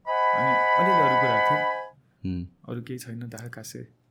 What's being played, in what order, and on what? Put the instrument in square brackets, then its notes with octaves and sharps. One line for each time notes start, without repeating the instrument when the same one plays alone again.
[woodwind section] C5 D#5 F#5 G#5 B5